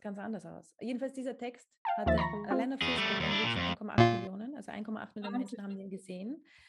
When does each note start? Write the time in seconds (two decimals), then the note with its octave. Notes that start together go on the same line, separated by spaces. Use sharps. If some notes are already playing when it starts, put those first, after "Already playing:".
1.85 F5 G5 A5
2.06 D#2 F3 E5 A6
2.18 A#5 B5 C#6 A#6
2.33 G#3
2.51 C4 F4
2.82 E2 G#4
2.97 G3 A3
3.20 D#2
3.31 D4 E4
3.44 A#2
3.56 F2
3.98 A#2 F4